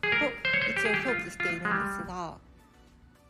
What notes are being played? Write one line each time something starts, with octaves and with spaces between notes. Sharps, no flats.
G#4
A#4
C5
C#5
C5
G4
G#4
G4
F4
F4
G#3
G3